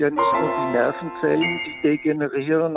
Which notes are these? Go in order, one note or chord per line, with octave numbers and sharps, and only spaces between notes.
C#4 A#4 C6
C4 F4 E5 A5
C7 C#7 F7